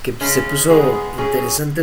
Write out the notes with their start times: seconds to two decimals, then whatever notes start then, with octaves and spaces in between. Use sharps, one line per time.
0.21 C#3 G#3 C#4
0.70 G#3 B3 G#4
1.18 F#3 C#4 G#4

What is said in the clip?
que se puso interesante